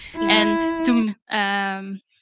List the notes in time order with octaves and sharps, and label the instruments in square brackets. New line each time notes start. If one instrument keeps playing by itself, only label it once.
[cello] E4